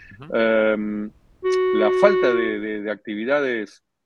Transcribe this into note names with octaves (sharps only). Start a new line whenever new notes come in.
F#4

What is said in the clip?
Um, la falta de, de- de actividades,